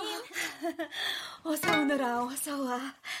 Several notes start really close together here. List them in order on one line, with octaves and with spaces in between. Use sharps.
F#4 G#4 F#5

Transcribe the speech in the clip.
어 서 오너라, 어서 와.